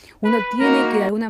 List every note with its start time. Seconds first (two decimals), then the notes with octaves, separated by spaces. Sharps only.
0.24 B4
0.59 A#3 D#4 F#4 A#4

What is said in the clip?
Uno tiene que de alguna